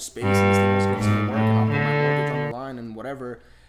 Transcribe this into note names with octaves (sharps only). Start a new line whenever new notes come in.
G2
G#2
A2
D3